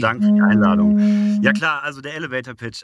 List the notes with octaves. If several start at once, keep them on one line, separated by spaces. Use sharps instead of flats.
G#3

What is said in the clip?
Dank für die Einladung. Ja klar, also der Elevator Pitch.